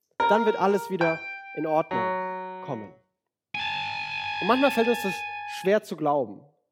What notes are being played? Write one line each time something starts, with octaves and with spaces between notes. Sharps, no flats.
A#4
G5
F#3
G#5 A5